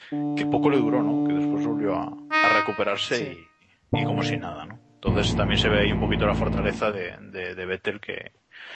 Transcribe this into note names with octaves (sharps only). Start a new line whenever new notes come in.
D3
D#4
A#2 D3
A1 F#2 A#2